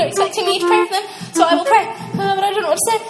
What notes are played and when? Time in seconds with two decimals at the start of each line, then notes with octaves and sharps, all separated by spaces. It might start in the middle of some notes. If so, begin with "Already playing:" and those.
0.16 G4
0.46 G4
0.60 F4
1.35 E4
1.50 D4
1.65 C#5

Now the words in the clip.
are expecting me to pray for them, so I will pray, uh, but I don't know what to say.